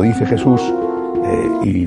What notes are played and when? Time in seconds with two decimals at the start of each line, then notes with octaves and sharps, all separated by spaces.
0.03 F#5
0.16 C4
0.29 E4
0.42 F#4
0.56 A#4
0.68 F4
0.82 A4
0.97 F#4
1.15 F4
1.32 A#3
1.45 E4